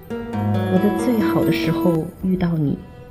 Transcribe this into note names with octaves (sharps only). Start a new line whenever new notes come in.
A#3
G#2
F#3
E4
A#3
E4
A#3
E4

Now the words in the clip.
我在最好的时候遇到你，